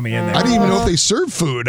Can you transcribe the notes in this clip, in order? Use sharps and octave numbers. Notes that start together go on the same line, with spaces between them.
F3
A#3
A#3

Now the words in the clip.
me in there. I didn't even know if they served food.